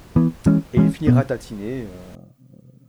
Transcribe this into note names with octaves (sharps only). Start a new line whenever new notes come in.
E3 B3
E3 G#3 C#4
E3 G#3 C#4
B2 B3